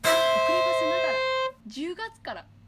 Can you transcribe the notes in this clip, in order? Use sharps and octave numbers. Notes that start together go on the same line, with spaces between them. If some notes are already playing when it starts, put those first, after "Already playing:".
C5 E5